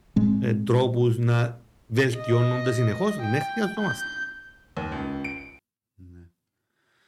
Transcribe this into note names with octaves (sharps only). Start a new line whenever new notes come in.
A2 G#3 C4
D#5
G5
G6
D#2
C#2
D7